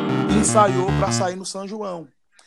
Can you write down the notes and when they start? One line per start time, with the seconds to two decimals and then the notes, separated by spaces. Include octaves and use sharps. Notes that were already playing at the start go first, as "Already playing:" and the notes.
Already playing: D#3 G3 A#3 D4
0.09 C3
0.29 D2 D3
0.48 A#2
0.68 C3
0.88 D2 D3
1.07 A#2